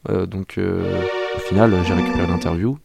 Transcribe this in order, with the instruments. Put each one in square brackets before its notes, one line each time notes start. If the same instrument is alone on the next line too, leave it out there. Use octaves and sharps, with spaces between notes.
[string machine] F#4 A#4 D5
A5 D6
[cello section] F#3 A#3 B3